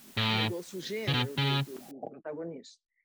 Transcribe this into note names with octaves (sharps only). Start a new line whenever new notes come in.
A2
C#3
B2
C#3